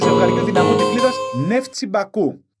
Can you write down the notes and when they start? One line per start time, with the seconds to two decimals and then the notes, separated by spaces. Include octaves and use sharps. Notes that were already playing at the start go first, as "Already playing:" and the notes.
0.02 A#1 D#2 B5
0.55 G#2 D#3
0.79 C5
0.99 C5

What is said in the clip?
ζευγαριού δυναμό Τυφλίδας Νεύτσι Μπακού.